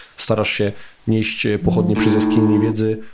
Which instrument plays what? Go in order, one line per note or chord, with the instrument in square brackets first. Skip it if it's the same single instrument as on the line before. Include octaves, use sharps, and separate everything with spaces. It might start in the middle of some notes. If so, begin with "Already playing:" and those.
[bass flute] F3
[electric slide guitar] A2 [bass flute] D#4